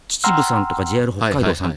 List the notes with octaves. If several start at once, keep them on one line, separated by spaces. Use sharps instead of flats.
F#5 G5 A#5 C6 E6 F6